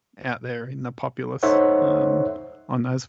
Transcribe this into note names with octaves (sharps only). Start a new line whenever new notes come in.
D#4 A4 C5 C#5 E5 F#5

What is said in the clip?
out there in the populace um, on those.